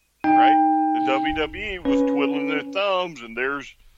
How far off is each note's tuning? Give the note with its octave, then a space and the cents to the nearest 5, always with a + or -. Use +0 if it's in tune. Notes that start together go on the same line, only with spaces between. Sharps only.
D#4 +0 G5 +20
C#4 +5 B4 +0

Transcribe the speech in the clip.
right? The Mhm. WWE was twiddling their thumbs, and there's